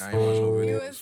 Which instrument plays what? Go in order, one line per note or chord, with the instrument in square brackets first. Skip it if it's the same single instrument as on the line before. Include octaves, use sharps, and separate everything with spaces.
[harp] A2